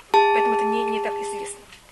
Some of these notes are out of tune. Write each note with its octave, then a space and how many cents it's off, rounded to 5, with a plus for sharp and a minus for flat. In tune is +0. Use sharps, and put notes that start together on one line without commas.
G#4 -40 A5 +0